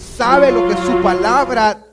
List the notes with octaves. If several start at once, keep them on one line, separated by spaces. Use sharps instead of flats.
F#3 F4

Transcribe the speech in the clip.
sabe lo que su palabra